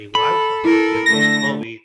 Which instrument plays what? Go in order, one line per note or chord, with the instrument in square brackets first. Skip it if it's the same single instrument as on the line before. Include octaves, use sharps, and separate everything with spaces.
[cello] A4 [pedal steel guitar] B5
[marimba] E4 [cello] A4 A#4
[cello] D3 A3 [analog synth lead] A#6